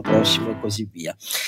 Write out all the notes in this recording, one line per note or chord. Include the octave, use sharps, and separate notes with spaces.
G2 C3 E3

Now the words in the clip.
prossimo e così via.